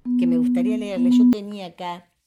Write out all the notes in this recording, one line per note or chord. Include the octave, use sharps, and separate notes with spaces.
B3
B3
B3